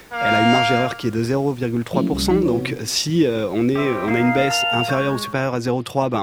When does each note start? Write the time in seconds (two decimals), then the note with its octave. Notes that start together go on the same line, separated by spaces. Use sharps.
0.12 A#3 F5
1.93 F3 F#3 A3 A#3 C#4 E4
2.12 C2 G3
2.28 F3 D#4
2.46 B3 F#4 B4 C#5
2.58 C3
3.76 C4 G4 B4 E5
4.08 A#3 D#4 A#4 F5 C7
4.50 A5 F6 F7
4.88 G#3 C#5 C#6 G6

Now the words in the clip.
elle a une marge d'erreur qui est de 0,3%. Donc si euh, on est on a une baisse inférieure ou supérieure à 0,3, ben